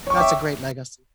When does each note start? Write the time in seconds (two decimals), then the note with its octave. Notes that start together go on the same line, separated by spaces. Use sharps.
0.07 C#5
0.10 C#6
0.14 G5
0.17 D6
0.21 E5